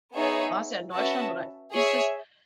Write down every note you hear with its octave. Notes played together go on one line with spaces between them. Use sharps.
B3 D#4 G#4 C#5 E5
C#4 F#4 B4 E5 A5
G#4 C#5 E5